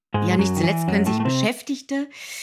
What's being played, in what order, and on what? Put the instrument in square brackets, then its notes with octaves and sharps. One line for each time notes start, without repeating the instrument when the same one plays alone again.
[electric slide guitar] G#2 G#3
G#3
F#2 F#3
D#3
E3
F#2 F#3
A2 A3
A3
C3 C4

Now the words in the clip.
Ja, nicht zuletzt können sich Beschäftigte